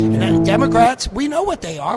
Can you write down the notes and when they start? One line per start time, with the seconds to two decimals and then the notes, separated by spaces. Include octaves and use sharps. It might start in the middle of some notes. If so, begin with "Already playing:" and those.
Already playing: A2 E3
0.29 E3